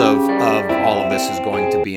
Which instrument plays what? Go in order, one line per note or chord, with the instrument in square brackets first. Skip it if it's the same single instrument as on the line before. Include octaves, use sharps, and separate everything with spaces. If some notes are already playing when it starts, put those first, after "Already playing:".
Already playing: [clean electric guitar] C#3 [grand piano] G4
[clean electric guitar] G3
[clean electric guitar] C4 [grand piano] E4
[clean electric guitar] C4
[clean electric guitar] C4 [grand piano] G#4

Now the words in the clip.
of of all of this is going to be